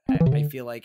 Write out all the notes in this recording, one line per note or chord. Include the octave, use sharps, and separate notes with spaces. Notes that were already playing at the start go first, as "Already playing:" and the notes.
C4
D#3
E3
C3
D3